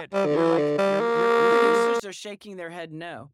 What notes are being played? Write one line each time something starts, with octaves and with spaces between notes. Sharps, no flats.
G3
D3
E3
D3
G3
A#3